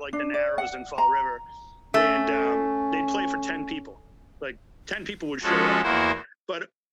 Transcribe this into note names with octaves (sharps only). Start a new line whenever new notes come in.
D4
D5
F#5
A#5
A3 C#4
F3 G#3 C#4 F#4 A4
E2 A#3 E4 F#4 C5